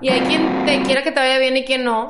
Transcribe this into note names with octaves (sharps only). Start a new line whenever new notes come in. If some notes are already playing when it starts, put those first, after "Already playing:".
G3 A#3 C4 F4 F#4